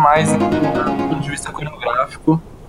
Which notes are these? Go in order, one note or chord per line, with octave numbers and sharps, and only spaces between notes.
G#2 D#3
B3 D#4
C#4 F4
F2 D#3 D#4 F#4
C#4 F4
D#4 F#4
F#2 C#3 C#4 F4
C#4 F4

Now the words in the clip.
mais do ponto de vista coreográfico,